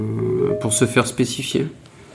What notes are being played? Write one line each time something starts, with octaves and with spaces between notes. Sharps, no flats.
F#4
F#4
G#4
D#5